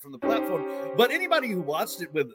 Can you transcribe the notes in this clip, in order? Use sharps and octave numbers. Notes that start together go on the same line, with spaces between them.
C#4 D#4 G4 C5